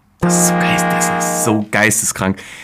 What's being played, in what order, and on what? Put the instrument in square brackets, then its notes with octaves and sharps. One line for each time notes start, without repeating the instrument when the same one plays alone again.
[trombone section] D#3 G#3 A#3 [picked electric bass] F3